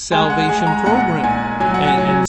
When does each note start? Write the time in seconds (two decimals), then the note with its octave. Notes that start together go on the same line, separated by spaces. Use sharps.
0.12 G#3 G#5
0.30 F#5
0.49 G#3 G#5
0.67 A#5
0.86 A#2 F#5
1.23 A#2 G#5
1.60 F#3 G#5
1.74 F#5
1.87 G#5
1.97 F#3